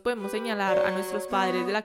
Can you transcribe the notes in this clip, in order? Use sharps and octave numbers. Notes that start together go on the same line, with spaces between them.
G4 B4
F#3 C#5 D5
B3 C#5